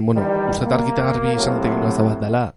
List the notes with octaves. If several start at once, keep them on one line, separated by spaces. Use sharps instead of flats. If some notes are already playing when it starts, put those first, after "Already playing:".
D#3 E3 G3
A#3
A2 C3 F#3